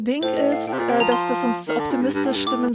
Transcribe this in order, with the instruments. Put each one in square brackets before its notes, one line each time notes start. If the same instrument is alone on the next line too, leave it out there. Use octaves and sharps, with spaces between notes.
[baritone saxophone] A2 [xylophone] C5
[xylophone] D#5
F5
[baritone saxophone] A2 [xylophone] G5
[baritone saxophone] C3
A#2
[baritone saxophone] C3 [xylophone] G5
[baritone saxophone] F3 [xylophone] A#5
[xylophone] C6
[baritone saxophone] D#3
D3
A#2
G2
G2
A2
G2
[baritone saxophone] A2 [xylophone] D6